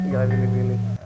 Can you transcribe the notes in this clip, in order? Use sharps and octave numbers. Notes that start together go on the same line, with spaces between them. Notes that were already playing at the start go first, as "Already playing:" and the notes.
Already playing: F#3
A2
F#3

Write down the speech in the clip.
Tinggal pilih-pilih.